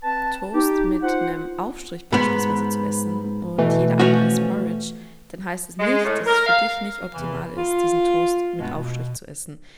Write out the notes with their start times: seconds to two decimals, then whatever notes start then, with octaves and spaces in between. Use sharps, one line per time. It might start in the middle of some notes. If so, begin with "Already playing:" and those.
0.04 C4 B4 A5
0.54 D#4 G4
1.03 F4 C5 F#5
2.13 G#2 B3 B5
3.58 B2 E3 A3
4.00 F3 C#4 F#4
5.80 G#3
6.04 A2
6.27 A#4
6.47 F5
7.13 E2 C3 E3
7.57 F4
8.59 G2 B2 G#3 A3 B3
8.74 B2